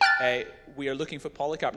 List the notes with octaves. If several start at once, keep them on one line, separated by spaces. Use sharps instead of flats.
G5 F6 F#6 A6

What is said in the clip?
uh, We are looking for Polycarp.